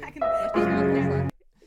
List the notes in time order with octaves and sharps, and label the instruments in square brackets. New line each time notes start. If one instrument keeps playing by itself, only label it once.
[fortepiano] D#5 E5
[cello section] F#2 C#3 [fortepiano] G#3 F4 D#5